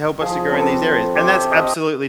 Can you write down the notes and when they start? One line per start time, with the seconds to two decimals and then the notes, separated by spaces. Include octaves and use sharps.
0.21 F3 G#4
0.50 C4 D4 A4 B4
1.15 G4 C5 E5
1.50 G4 D#5 F5 G5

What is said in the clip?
help us to grow in these areas. And that's absolutely